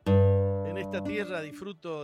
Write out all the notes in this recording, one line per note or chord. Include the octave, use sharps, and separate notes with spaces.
G2
D4